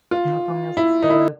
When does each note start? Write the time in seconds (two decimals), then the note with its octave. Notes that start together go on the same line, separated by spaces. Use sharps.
0.11 F4
0.77 E4
1.02 D#4
1.10 E4